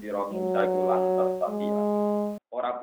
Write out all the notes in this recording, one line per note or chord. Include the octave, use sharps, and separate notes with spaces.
F#3
G#3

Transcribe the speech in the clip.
sira Musa lantas tatia ora